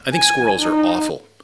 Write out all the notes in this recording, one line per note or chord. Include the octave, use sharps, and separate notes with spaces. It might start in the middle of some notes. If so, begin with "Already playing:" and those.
G#5
D#4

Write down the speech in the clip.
I think squirrels are awful.